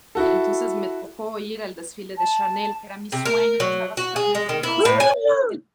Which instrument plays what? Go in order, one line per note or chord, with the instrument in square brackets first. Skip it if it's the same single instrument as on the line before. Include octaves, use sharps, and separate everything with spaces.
[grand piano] E4 F#4 A4
[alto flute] A5
[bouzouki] C3
A#4
F#3
F#4
G#4
G#3
D#3
E4
A2
G#5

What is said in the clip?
Entonces me tocó ir al desfile de Chanel, que era mi sueño, yo estaba súper nerviosa.